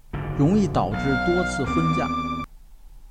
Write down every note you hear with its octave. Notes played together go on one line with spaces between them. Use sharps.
F#1 G#2 D3
B1 F5
D#2 B3 C4 D6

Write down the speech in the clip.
容易导致多次婚嫁。